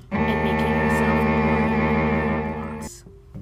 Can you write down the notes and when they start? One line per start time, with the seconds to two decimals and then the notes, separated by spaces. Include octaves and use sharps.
0.12 D#2 A3